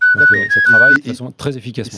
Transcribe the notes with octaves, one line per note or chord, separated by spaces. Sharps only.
F#6
F#6
A#6
G#6
F#6